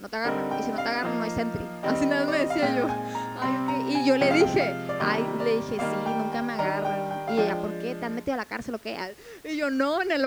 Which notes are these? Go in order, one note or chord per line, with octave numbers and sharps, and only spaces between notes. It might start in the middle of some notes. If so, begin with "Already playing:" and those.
D3 G3 C4 D#4 A#4
G5
F5
F3 A#3 D#4
D#3 G3 C4 D#4
D5
D#5
F5
A#2 G#3 C4 D#4 G5
G#5
A#5
C3 G3 C4 C6
A#5
G#5
C3 F3 G#3 G5
F5
G5
F5
D5
C3 D#3 G3 A#3 D#5
D5
D#3 G3 A#3 F5
G5
G5
D#3 G3 D4 A#5
G5
G5
F5
F3 G#3 D4 G5